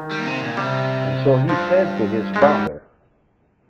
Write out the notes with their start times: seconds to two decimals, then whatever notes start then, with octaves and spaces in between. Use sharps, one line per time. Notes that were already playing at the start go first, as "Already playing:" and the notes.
Already playing: D#3
0.11 G3
0.20 A#2
0.26 C3
0.42 A#2
0.57 C3 G3
1.49 G2 F3
2.34 G2 G#3
2.42 G#2 G3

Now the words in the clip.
And so he said to his father,